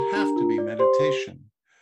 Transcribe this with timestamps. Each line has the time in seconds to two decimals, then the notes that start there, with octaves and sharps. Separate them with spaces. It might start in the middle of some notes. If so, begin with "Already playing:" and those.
Already playing: G4 A#4 A#5
0.16 D4
0.36 F4
0.58 D5
0.79 G4 C5 C6
1.00 G4